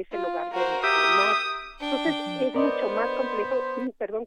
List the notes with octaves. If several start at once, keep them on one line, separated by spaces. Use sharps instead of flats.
F4
F#4 A#4 C5
G4 E5 D#6
D4 G5
B3 A#4 C5 D5 D#5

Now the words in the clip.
es el lugar de mujer madre. Entonces es mucho más complejo, perdón,